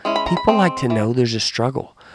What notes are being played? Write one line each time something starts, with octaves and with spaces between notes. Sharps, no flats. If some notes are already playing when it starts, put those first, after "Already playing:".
G#3 C#4 E4
B5
A#5
B5
G#3 C4
E3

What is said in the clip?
People like to know there's a struggle.